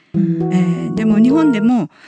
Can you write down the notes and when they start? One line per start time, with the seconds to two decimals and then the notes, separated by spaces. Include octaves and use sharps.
0.14 E3
0.40 F#4
0.97 A3
1.10 A3
1.31 A#4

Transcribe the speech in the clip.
うんえーでも日本でも